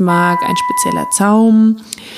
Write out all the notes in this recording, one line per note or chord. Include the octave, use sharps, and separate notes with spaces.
B5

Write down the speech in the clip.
mag, ein spezieller Zaum